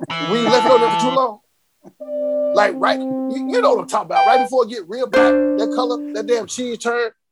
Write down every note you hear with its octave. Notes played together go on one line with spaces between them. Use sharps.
E3
A5
C4 D5
C4
B4 G5
D4 C5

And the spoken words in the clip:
when you left it on there for too long? Like, right, you, you know what I'm talking about. Right before it get real black, that color, that damn cheese turn.